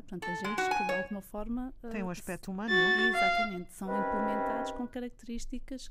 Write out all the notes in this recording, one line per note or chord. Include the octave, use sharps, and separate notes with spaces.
A4
G#3
F#4
G#5
C#5
F#4 A6
F5
C3 D#3 C4 C#4 B4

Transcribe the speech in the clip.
Portanto, agentes que de alguma forma... Tem um uh, aspecto humano, não? Exatamente. São implementados com características